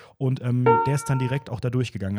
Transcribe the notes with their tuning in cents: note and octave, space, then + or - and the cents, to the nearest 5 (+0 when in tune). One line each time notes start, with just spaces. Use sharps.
A#4 -30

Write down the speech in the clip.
Und ähm, der ist dann direkt auch da durchgegangen.